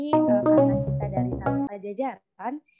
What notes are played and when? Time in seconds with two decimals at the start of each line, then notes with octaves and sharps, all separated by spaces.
0.13 B2 D#4
0.28 B2
0.43 B2 D#4
0.57 B2 C#4
0.72 C#2
0.87 C#2
1.02 C#2
1.17 B2
1.32 C#2
1.46 B2 C#4